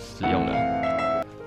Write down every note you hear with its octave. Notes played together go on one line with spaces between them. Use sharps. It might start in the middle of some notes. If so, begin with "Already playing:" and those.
F2 C3 E3 A3 F#5
F5
E5
E5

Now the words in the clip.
使用呢？